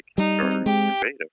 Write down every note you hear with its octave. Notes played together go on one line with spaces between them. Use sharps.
G3 D#4
C4
G#3 G4